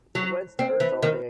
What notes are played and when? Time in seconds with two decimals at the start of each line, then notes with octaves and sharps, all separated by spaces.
0.15 F#3
0.59 C4
0.80 E3
1.03 D#3